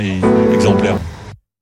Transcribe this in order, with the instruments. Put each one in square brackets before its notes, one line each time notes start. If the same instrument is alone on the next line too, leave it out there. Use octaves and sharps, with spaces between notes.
[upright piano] A2 F#3 B3 F#4 [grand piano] A3
[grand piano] A3
G3